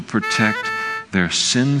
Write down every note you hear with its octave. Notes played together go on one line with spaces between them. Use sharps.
A4
B4
A4